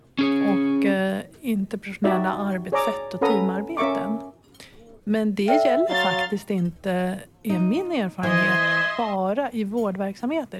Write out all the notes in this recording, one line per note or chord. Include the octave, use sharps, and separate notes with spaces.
C#4 G#4 C#5
D#4 F#4 G4 D5 E5
G#4 C#5 D5 A#5 D6 E6
C#4 A4 B4 F#5 A#5 D#6
C#4 A#4 E5 C#6 D6
A4 D5 E5 G5
F#3 F5 C6 A6
D#4
E3 C5 D#5 E5 G#5 C6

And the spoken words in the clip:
och eh, interpersonella arbetssätt och teamarbeten. Men det gäller faktiskt inte, är min erfarenhet, bara i vårdverksamheter.